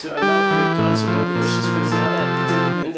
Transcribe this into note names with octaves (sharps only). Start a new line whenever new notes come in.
A4
G3 G4
E3
A2
F3
A#2
F3
F3 A4
C3
F3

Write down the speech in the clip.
to allow Philip to answer all the Yes, questions because we have Yeah. only 10 And minutes.